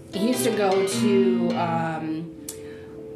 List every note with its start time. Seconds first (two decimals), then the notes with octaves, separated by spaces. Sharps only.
0.13 E4
0.32 B2 G4
0.53 B3
0.71 G#3
0.92 B2 A#3
1.50 A#2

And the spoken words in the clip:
he used to go to, um,